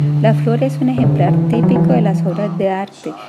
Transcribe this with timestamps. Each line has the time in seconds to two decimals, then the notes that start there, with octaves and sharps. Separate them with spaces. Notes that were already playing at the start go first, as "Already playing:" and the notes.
Already playing: D3
0.98 C3
1.04 D3
1.27 E3
1.53 E3
1.63 F#3
1.76 E3